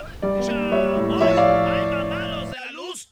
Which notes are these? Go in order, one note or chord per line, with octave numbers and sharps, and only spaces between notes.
G3 D5
A#3
G3 C#5 E5
A2
F3 C#5 E5
D5 F5